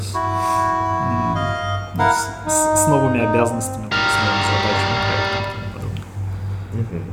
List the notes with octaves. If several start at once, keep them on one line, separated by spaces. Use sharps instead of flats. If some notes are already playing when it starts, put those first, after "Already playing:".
E4 F#4
D#5 F5
E4 A#4 F5 F#5
D#4
D#4
C4
G3 A#4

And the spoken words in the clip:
с, ну, с, с, новыми обязанностями, там, с новыми задачами, проектами и тому подобное.